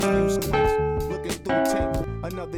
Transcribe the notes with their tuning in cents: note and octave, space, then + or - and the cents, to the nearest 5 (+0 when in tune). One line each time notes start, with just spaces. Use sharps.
G3 +0 D#5 +0
A4 -35 G5 +0
C#4 -45 E4 -20 F#5 +0